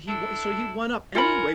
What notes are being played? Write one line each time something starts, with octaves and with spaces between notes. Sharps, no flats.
D4 E4 A4
C#4 F4 A#4 B5